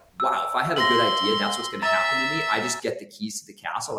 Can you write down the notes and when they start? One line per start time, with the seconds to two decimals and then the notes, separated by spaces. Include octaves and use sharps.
0.20 E6
0.76 C6 A#6 F#7
1.82 E5 A#5 E6 A6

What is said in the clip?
wow, if I have a good idea, that's what's going to happen to me. I just get the keys to the castle.